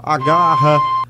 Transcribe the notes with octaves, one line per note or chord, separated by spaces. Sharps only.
C6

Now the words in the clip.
a garra,